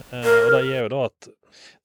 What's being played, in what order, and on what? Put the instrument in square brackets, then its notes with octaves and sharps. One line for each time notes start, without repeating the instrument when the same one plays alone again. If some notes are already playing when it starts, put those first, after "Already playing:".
[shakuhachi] A#4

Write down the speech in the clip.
Eh, og det gjør jo da at